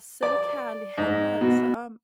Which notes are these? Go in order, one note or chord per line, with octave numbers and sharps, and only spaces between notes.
D5
G#2
B2